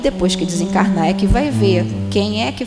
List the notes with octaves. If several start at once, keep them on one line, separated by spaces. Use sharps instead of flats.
F#3
G3
A2
G2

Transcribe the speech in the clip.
depois que desencarnar é que vai ver quem é que